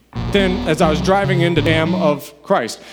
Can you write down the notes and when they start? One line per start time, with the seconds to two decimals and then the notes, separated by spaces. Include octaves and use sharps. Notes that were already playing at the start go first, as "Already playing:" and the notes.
0.15 E1 A#1 A#2
0.35 D#1 B3
0.81 C2 E3 F#3
1.24 C#3
1.56 D1 D2 A2 D4
1.86 F#3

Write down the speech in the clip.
Then as I was driving into dam of Christ.